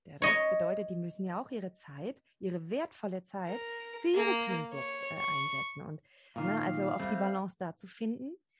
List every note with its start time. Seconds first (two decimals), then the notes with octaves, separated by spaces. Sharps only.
0.22 C#5 D#5
3.47 A#4
4.14 A#3
4.73 C#5
5.18 C#6
6.36 A#2 D#3 F5
6.99 G3 A3 C4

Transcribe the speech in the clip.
Der Rest bedeutet, die müssen ja auch ihre Zeit, ihre wertvolle Zeit für ihre Teams jetzt äh, einsetzen. Und na, also auch die Balance da zu finden